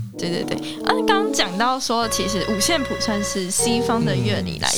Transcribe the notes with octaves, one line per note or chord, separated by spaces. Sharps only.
D3 F#3 A#3 B3 D#4 F4
A3 D#4 A4
C#4
A#1 C#5 B6
E2 B2 G3 A4 A#4 F#5